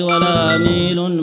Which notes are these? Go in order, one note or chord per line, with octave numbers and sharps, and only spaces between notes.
D6 E6 D7
F#3 C5
A2 C3
F6 B6
F#2 A2 D#3
D3 F3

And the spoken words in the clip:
ولا ميل